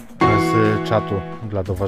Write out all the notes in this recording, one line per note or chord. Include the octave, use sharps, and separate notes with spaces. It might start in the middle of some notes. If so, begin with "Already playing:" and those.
E3 F#4 C#6 C7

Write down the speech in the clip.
e, z czatu dla